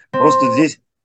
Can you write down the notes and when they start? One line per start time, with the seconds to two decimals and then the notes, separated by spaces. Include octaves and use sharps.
0.13 C4